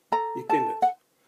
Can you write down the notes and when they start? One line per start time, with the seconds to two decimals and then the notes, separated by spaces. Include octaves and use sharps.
0.12 A4 A#5
0.49 A4 A5
0.82 F#5